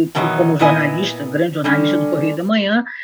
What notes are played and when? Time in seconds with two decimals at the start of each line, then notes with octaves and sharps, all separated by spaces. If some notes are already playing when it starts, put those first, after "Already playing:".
0.15 B2 D#3 E3 F#3 D#4 B4
0.59 A#2 B3 E4 D#5 G#5
1.64 D3 G3 C#4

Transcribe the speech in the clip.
como jornalista, grande jornalista do Correio da Manhã,